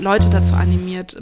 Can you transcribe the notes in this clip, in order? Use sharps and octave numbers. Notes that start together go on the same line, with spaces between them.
F2